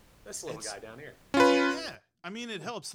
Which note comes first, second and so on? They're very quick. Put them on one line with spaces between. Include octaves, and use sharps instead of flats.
C#4 F4 B4